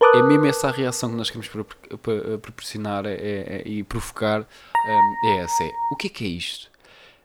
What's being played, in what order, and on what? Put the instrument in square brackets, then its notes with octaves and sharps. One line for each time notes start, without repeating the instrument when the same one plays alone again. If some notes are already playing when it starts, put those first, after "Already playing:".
[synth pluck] A#4 B4 A5 D6 D#6 F#6
[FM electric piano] A#5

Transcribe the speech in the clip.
É mesmo essa a reação que nós queremos proporcionar é, é, e provocar. É essa: é o que é que é isto?